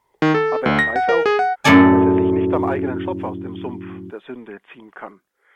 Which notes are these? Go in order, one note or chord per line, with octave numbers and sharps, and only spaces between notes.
D#3
A4
D2
A#6
F#5
A#4
G#4
F#5
F#2 A2 A4 D5 G#5